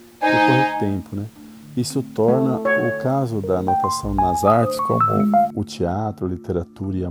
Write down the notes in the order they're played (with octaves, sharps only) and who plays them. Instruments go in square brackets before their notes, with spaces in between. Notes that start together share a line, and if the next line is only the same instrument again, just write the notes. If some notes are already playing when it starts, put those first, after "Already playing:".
[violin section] D#4 [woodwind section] C5 G#5
[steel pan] A3
C#5
[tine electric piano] A#4
G5
C6
A#1
G#5
D#6
C5
C#6
E6
G#3
F5